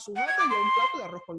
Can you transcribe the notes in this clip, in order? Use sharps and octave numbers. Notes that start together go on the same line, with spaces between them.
F#5
G#6
D6
C6